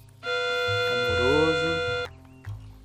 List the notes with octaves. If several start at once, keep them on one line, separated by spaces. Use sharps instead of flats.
B4 F5